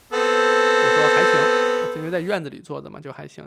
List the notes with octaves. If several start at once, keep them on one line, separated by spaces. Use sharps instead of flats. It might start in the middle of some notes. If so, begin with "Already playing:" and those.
B3 C4 A4